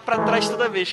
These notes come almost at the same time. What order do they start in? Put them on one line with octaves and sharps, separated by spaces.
A3 E3 G#3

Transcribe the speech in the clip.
para trás toda vez,